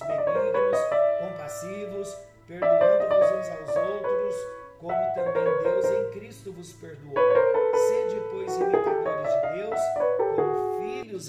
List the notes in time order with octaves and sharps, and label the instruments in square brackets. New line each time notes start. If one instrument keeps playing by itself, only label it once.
[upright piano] E5
D#5
D5
C#5
A#4 C5
B4 C#5
C#5 D#5
D5 E5
D5 E5
C5 D5
D#5
D5
C#5 D#5
D5
C#5 D#5
B4 C#5
E5 F#5
C5
C#5
A#4 C5
B4 C#5
A#4 C5
A#4 C5
B4 C#5
C#5
A#4 C5
A4 B4
A4 B4
F#4
G4
G#4
G4 A4
C#5 D#5
D5 E5
D#5 F5
E5 F#5
D5
B4 C#5
G4 A4
F#4 G#4